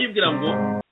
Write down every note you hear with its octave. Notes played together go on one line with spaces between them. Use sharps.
C3 G3 C4
G#2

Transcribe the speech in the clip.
Yibwira ngo